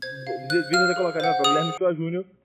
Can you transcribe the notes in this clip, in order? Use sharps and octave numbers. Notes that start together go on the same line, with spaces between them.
C5 G#6
F5
C5 F#6
F5 F6
G#4
C5 F#5
G#4 D#6